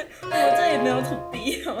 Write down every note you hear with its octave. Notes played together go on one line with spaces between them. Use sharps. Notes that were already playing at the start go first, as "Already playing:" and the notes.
F#4
G#3 D#4 F4
G#3
C#3
C#3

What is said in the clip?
我们这里没有土地，